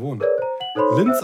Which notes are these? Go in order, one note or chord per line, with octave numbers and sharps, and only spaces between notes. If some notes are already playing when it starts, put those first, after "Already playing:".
G#4 A#4 B4 C#5 D5
C5 A#5
F#5 F#7
D#4 A4 C5 C#5 B5 C6
C5 E5 E6